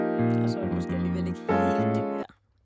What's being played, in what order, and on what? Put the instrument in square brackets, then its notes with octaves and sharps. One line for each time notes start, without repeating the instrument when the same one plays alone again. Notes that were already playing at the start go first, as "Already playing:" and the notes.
Already playing: [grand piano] F3 A#3 D#4 G4
[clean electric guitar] A#2
F#2
F2
F2
[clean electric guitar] F#2 [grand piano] G#3 C#4 F4 A4
[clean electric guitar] A2